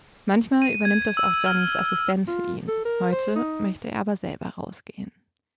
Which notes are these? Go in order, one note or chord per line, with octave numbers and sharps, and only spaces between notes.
D#7
G#6
E6
F6
F4
A4
A#4
C5
D#4